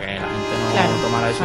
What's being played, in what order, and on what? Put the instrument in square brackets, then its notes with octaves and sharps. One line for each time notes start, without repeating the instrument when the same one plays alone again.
[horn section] D4 D#4 F4 G4 G#4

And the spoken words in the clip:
que la gente no Claro, tomara eso